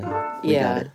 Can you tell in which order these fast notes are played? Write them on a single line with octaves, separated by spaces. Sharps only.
F4 D4 A4